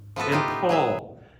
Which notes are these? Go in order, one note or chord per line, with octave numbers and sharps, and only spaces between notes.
F3 A3 B3 A4 B4
D#4 F4 G4
F#3 G#4 E5